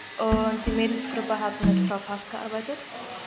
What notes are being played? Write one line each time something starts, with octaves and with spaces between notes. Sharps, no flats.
A#3
C4
F#3 E4